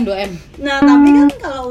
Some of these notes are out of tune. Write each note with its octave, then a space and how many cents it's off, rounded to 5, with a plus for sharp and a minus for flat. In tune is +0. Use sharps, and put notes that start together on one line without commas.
D4 -40